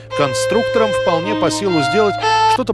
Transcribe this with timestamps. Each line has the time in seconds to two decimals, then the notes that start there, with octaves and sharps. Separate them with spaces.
0.11 C5
1.25 D#4
1.69 F5
2.20 A4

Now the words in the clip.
конструкторам вполне по силу сделать что-то